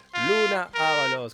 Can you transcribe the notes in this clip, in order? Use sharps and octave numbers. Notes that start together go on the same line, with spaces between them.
F4
A#4